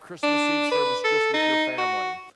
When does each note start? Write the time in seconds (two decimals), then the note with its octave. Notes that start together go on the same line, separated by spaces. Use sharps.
0.23 D4
0.71 B4
1.04 A4
1.34 D#4
1.78 F#4